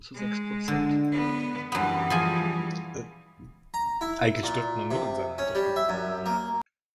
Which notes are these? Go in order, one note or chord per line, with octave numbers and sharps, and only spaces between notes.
G#3
D3
B3
F#2 E3 G3 B3
F3 G#4 G#5
A#5
E4
A#2
C3
C#4
G3
E5
F#2
A#3